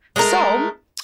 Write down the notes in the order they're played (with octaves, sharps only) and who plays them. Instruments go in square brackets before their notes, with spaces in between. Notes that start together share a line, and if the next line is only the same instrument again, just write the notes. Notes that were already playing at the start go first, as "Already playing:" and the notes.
[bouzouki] G#3 A3 G4 A#4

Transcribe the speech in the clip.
So